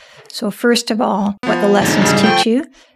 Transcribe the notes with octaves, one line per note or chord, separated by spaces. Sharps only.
F3 B3
G#2 D3
C#3 G3
F3 A3 G5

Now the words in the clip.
So, first of all, what the lessons teach you